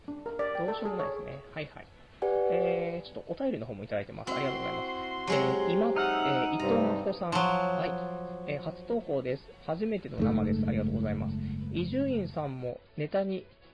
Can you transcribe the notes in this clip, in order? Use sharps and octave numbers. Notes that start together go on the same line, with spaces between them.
D4
A#4
D5
G5
A4
G#4
C#5
G4 B4 D5 F#5 G#5
C4 E4 F#4 C6
F#3 G#3 C4 G4
D#4 E5 F#5 F6
G2 C3 A#5
F3 F#3
F#1 G#2 A3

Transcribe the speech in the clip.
どうしようもないですね。はいはい。えー、ちょっとお便りの方もいただいてます。ありがとうございます。えー、今、えー、伊藤まこさん。はい。えー、初投稿です。初めての生です。ありがとうございます。伊集院さんもネタに